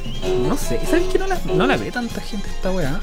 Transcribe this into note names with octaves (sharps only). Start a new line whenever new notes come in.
F#2 C#3 F#3 C#4
D4
E4
F#2 C#3 F#3
F#2 C#3 F#3